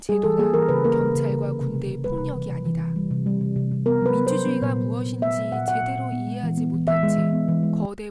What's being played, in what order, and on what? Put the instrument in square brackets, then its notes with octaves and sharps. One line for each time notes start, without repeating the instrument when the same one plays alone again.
[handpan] G3 G#4
E3 A4
A#3 G#4
E3 A#4
C#3 B4
A#3 A#4
C#3
C#3
C#3
C3
C3
C3
C3
G3 B4
C3
E3
C3
E3
E3
G3
C3
G3
C3
C3
C3
B3 A#4
F#3 B4
F#3
C5
F#3
B3
A#2
B3
A#2
B3
B3 E5
F#3
A#2 F#5
A#2 F#5
A#2
A#2
B3
G#3
E3
B3
E3
E3 E5
G#3
E3
B3
E3
G#3